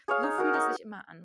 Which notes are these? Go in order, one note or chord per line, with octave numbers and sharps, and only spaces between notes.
G#4 C#5 F5
D#4
F#4 A#4
D#4